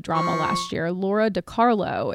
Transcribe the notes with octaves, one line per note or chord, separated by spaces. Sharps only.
F3 C#6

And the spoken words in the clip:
drama last year, Lora DiCarlo.